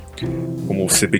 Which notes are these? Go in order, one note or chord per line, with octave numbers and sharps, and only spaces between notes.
F2 C3 E3
F2 C3 E3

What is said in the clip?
Como o CB